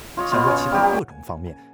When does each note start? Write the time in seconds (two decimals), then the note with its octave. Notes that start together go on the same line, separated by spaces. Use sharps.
0.17 F4 C#5 D#5
0.32 B2 B3 F4
0.47 C#4
0.72 G3 B3 G4 A#4
0.83 G4